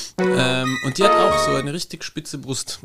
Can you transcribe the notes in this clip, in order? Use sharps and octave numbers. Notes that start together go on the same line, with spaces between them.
F#3 F#4 B4
D#6 A#6 B6
A#3 F4 G#4 A4 D#5
D2 C#6 A#6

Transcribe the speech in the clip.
Ähm, und die hat auch so eine richtig spitze Brust.